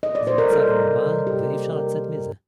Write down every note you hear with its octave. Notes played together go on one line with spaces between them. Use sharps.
D#5
D5
C5
A#4
G3 A4
C3
C3
C3
G3 G4
A#3
G3
A#4